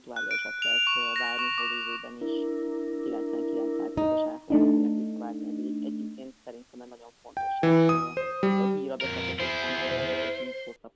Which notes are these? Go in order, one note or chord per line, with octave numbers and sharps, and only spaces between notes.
F#6
D7
F7
C#6
A#6
C#6
D6
D4 E4 A#4
D#4
A3 D4 D#4
G5
E3
D#6
C5
G3
F2 A#4
E4 G#4 C5